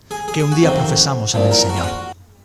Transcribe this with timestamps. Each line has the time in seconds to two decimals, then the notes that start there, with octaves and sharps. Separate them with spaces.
0.11 G#4
0.28 G#4
0.40 G#4
0.52 F#4
0.63 F2 C3 D#3
1.34 C2 A#2 F3
1.51 A#4
1.69 F#4
1.76 F4
1.84 F#4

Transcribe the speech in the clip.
que un día profesamos en el Señor.